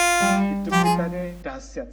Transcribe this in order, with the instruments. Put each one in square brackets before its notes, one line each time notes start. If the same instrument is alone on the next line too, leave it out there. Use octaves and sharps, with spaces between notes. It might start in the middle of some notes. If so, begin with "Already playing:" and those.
Already playing: [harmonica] F4
[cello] G3
[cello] F3 [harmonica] G4
[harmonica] G#4